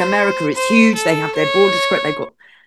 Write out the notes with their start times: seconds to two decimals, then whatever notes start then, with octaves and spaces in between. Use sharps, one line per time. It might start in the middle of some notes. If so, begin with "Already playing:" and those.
Already playing: C5
0.54 C5
0.95 A4
1.35 C#5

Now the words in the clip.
America is huge. They have their borders correct. They've got,